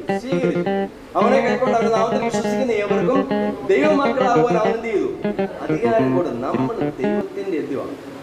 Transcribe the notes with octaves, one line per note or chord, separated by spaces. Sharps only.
G3
F3
F3
F3
G3
G#3
A#3
G#3
G#3
G#3
G3
G#3
A#3
G#3
G#3
G3
F3
G3
G#3
G#3
G3
A#3
G3
D#3
F3
G3
G#3
G3
D#3
A#2
C3
A#2
C3
D3
G#3